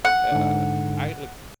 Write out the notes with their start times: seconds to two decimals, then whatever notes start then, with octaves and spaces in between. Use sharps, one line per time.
0.05 F#5
0.32 G#2 D3